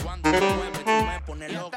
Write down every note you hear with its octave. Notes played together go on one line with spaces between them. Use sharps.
D#3
F#3
G3
A3